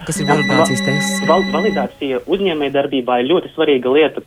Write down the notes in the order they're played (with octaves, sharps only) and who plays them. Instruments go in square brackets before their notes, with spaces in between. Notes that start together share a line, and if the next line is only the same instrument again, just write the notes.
[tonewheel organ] G3 [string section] C#4 B6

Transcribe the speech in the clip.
Kas ir validācijas tests? Val, validācija uzņēmēja darbībā ir ļoti svarīga lieta.